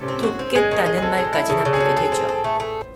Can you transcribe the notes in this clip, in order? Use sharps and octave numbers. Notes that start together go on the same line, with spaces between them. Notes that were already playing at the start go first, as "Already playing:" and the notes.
Already playing: C3 C#4
C4
F#4
C4
G#3 G#4
D#3
G#3
G#4
C4 A4
G#3
E4
C#3 A4
C#3 A4
G#4
F#3 A4
G#4 A4
C4
A4
A3
A3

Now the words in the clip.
돕겠다는 말까지 남기게 되죠.